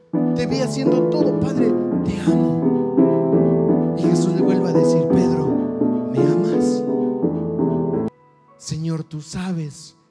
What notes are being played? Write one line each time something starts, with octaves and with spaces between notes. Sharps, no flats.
E3 B3 D4
D2 D3 A3
E3 A3 D4 F4 B4
G#2 E3 G#3 D4
B2 G#3 C4 F4
F2 D3 F3
E3 B3 E4
C3 G#3 B3
C3 E3 G#3 C4 E4
E2 C3 E3 A3
E3 B3 D4
E3 B3 F4 G#4
C3 G#3 B3 D4
E3 B3 E4 G#4 B4
F2 C3 F3 B3
B2 A3 D4
B2 A3 D4 A4
E3 A3 D4 F4 G#4
D3 G#3 B3
C3 G#3 B3
F2 E3 A3 D4
E2 C3 E3 G#3
A2